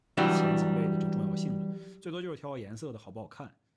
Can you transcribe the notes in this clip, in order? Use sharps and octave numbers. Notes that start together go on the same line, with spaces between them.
E3 F#3 G3 D4